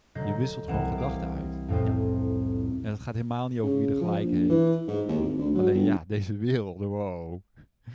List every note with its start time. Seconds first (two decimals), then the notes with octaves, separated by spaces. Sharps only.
0.15 D3 F#3 D#4 D#5 G6 C7
0.68 C2 E3 F#5 E7
0.98 F5 D6
1.68 F2 A2 F3 C4
3.63 C#3
4.01 F3
4.22 A#1
4.49 E3
4.88 G#2
5.08 D#2
5.22 G#1
5.38 D2
5.55 F#3
5.73 G1